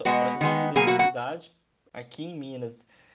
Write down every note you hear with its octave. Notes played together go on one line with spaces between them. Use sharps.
B2 G#3 B3 F#4 F#5
D#3 G#3 B3
B2 F#3 A#3 G#4 G#5
F#4 F#5
F#4 F#5